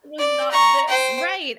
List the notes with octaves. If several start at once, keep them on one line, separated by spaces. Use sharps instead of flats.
D5
A#5 C#6
C5 G5